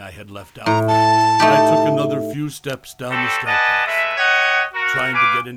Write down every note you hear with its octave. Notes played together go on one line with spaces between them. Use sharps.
A2 A#5
A5
A3 D#4 G4
G3 C4 F#4 A4
B4 D5 D#5 F#5 G#5 A5
G#3 A3 B4 E5
G4 C#5 D#5 F#5
F#4 A#4
B4 F5 G#5 D6